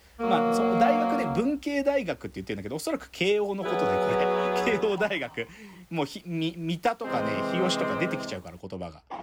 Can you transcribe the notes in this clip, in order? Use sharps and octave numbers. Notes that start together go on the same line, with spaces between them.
B2 F#3 A#3
F#3 B3 E4 G#4 B4
C3 E3 G#3 C4